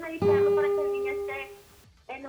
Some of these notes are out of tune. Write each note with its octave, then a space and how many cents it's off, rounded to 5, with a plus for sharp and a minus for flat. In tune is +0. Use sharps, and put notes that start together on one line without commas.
G4 +45